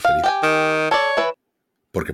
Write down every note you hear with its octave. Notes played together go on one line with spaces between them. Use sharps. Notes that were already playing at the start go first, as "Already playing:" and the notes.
F5
G4 G5 G#5
D#3
A4 C#5 D5
E3 E4 B4